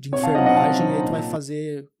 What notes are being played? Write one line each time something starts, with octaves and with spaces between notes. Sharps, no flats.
C3 C#5
F5 A5
F#3 C4 D#4 D#5 F#5
D#5 F#5
C3 F5 A5
F#3 C4 D#4
A#2